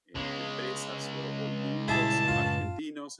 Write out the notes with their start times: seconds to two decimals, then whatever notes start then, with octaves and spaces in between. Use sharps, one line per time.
0.16 C#2 G#3 B3 D4
1.88 A#2 G3 E4 G#4 A5 D6
2.28 F#2 A2 F4